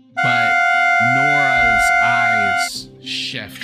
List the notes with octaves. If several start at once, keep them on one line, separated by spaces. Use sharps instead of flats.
F5 F#5